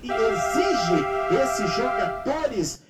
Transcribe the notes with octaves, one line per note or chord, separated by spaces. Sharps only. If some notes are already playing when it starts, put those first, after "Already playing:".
G4 E5 F5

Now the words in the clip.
e exige esses jogadores